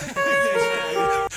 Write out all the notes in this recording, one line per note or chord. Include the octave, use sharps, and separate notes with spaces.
C#5
A#4
G4